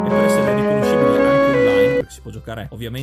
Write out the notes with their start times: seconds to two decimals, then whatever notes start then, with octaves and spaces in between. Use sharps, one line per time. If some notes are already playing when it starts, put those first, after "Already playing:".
Already playing: F#3 G#3
0.11 G#3 C#5
0.47 G#3 D#5
0.82 B3 C#5
1.01 C#4
1.18 C#4 C#5
1.53 B4